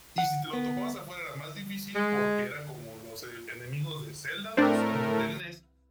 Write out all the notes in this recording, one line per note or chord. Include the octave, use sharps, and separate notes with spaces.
F#5
B3
G#3
A2 A3 C4 D4 A#4